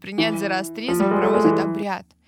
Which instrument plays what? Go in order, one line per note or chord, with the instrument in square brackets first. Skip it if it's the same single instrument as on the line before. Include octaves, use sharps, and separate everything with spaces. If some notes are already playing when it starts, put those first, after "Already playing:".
[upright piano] E3
F3
G3
G#3
A3
G#3
E3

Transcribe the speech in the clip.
принять зороастризм, проводит обряд,